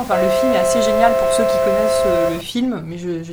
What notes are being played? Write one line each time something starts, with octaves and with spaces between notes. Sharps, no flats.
C5 E5